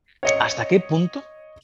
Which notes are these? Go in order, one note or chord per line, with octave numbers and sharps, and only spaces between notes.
C#5 D#5 C#7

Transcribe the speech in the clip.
hasta qué punto